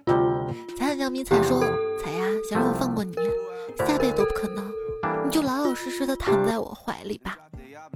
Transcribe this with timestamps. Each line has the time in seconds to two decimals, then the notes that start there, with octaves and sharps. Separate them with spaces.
0.07 D2 C3 G3 F4
1.31 E2 C3 F3 G4
1.62 A4
2.55 C2 C3 F3 A3
3.17 A#4
3.79 D2 D3 A3 E4 C5
4.00 A#4
4.20 A4
5.03 E3 G3 A#3 D4
5.65 F4
6.27 C3 G3 D4 G4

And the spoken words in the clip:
彩彩江迷彩说：“彩呀，想让我放过你，下辈子都不可能，你就老老实实的躺在我怀里吧。”